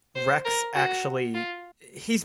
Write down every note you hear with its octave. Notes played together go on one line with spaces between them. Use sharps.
C5
A#4
F#4
F4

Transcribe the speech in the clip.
Rex actually he's